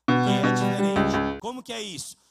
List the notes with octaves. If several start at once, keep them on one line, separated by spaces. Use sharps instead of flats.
B2
G3
B2
G3
G3
C#2
C#2